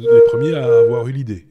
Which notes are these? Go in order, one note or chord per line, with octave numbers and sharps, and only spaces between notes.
A#4
A#4